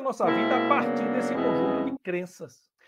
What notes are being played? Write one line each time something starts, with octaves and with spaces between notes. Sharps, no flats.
B2 G#3 A#3 C4 E4
A#3
C#3 F#3 A#3 B3 D4
E2 B2 G#3 B3 C4 E4
C#4